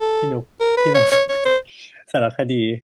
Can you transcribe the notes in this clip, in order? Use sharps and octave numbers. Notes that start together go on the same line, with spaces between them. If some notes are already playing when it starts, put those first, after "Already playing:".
Already playing: A4
A#4
B4
C#5
C#5
C#5
C5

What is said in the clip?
พี่นุกที่เราสารคดี